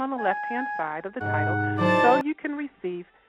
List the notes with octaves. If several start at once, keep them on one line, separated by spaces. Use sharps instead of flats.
G#5
G#2 C3 F#5
D#3 F#3 E4 C5 D5 A5